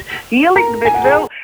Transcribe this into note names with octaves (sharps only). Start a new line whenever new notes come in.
A#4 A#5
G#5
F#5
G#4 G#5